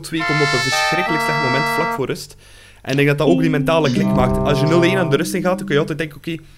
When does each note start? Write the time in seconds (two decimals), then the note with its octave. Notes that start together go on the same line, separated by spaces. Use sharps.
0.20 A4 F5 C6
0.72 D#5 G5 A5
1.07 A#3 E5
3.27 C4
3.96 C3 G3 D#4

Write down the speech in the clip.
0-2 komt op een verschrikkelijk slecht moment vlak voor rust. En ik denk dat dat ook die mentale klik maakt. Als je 0-1 aan de rust in gaat, dan kun je altijd denken, oké,